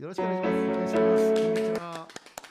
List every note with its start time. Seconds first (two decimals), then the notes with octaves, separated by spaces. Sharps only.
0.18 F#3
0.43 A3 C#4 E4 A4
0.68 F#3
0.93 A3 C#4 E4 A4